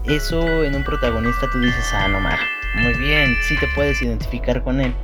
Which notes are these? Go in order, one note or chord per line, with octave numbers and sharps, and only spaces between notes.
F#6 B6 F#7
F#6 B6 F#7
D6 G6 B6
D6 G6 B6
A6 C7 G7
A6 C7 G7
A6 E7 G7
A6 E7 G7
A6 D7 F#7
A6 D7 F#7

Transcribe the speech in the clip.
Eso en un protagonista tú dices, ah, no más muy bien, sí te puedes identificar con él.